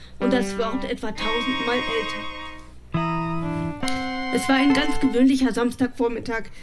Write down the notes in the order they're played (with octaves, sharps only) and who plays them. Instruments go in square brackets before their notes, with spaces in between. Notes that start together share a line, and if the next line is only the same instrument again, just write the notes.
[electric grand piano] G3
[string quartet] D#4 C5 A#5 C#6
[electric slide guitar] E3 E4 [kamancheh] A#5 D#6
[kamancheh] D4
[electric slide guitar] C4 [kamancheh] F#5 C6
[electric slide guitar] A4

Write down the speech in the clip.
und das Wort etwa tausendmal älter. Es war ein ganz gewöhnlicher Samstagvormittag.